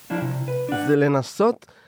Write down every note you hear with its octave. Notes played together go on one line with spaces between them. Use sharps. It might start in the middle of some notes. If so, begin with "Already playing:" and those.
F3 D4 E4 F4
C3
B4
D4 F#5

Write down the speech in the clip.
זה לנסות